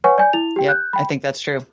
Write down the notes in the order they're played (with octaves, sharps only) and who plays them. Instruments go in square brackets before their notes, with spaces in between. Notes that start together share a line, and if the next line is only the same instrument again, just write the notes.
[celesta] B4 C#5 F#5 G#5 C#6
D5 G#5 G6
E4 F7
G4 G5
F#6 G6
G5 B5